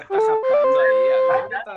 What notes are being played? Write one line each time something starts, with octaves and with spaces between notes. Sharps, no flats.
G4
A4
C5
D5
C5